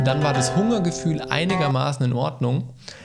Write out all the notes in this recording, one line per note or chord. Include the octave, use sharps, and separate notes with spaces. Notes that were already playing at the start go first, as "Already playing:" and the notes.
Already playing: C3
C4
B3
C3 C4
F#3